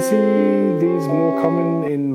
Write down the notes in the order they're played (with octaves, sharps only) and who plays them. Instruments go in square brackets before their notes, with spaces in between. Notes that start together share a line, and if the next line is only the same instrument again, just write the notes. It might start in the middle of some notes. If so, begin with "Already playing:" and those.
Already playing: [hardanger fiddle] C4
[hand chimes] F4 A4
D4
F4 A4
[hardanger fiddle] C#4 [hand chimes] G4
[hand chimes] B4 E5
G4
B4 E5